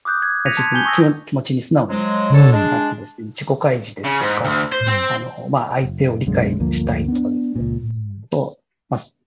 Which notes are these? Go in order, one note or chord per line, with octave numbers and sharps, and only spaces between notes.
D6 D#6 F#6 G6
G#6
G#6 A#6 B6 C#7 D#7 F7
A5 C6 G#6
G#5 G6 G7
C#6 D#6 E6 A#6
F3 F#3 G#3
D3 A4 C#5
G#3 D4
C#3
G#2
D2
C5
C4
F#1
B1 F#2 D3 G#3
D2 G2 F3 A#3
B3 D4
C#2 A#2